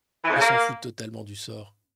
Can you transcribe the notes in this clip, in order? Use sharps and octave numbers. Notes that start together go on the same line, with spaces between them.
E3
F2
C#3
A#3